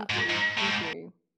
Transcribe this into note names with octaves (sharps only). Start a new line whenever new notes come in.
G#2
G#2
A2
G#2